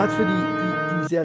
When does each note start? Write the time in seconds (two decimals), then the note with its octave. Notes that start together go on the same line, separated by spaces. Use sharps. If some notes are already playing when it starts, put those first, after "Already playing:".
Already playing: A#1 D#3 D#4
0.20 A#1
0.45 A3
0.72 D#3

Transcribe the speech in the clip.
hat für die, die, die sehr